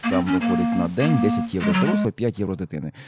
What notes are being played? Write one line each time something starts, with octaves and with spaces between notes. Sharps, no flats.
A#3
C4
C#4
A#3
A#3
G#3
F#3
G#3